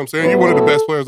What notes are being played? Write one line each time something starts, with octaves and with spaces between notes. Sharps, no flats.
A2 F#3 B3 B4
A4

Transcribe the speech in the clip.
I'm saying? You're one of the best players